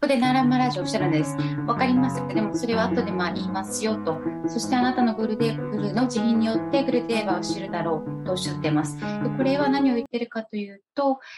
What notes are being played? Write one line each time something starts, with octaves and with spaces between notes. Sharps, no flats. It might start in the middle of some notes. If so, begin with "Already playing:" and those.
D3
D3
D3
C#4
D3
C#4
D3
D3
F#2
C#3
B3
E3
E3
F#2
E3
F#2
G#2
G#2
B3
G#2
B3
E3
E3
G#2
F#4
F#4
B3
D3
B3
D3
B3
G#3
G#2
E3
E3
E3
G#3
E3
E3
G#3
B3
D3
F#2
D3
D3
D3
G#3
D3
F#3
G#4
C#4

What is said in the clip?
ここでナラマラジおっしゃるんです。わかります。でもそれは後でまあ言いますよと。そしてあなたのグルデ、グルの自品によってグルデーバーを知るだろうとおっしゃっています。でこれは何を言ってるかというと、